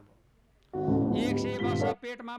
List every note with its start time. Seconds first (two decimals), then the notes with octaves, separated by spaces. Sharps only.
0.73 G#1 F#4
0.88 A1 D2 A2 C#3
1.05 G#2 F3 B3 D4
1.30 G3
1.59 G#1 G2 A#2 F4 B6 G7
1.79 F4 A4 A#4 C#5 F5 F#5